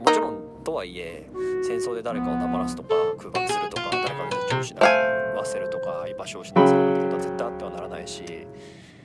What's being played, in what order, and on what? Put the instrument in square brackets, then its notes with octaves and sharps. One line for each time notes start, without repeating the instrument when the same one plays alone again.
[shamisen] A#3 D#4
[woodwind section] F#4
C#2 F3 B3
[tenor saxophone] A4
[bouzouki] F#4
G#4
F4
F#4
C#3
B4
C3
[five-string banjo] A3 F5 G#5 [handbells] C5
[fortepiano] C#3 F#3 G5 B5